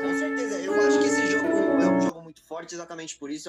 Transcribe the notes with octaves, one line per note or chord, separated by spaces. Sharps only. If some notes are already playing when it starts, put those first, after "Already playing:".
Already playing: C#4 A4
D4 G#4
C#4
D4
A4
E4 A4 B4
D4
C#4
F#3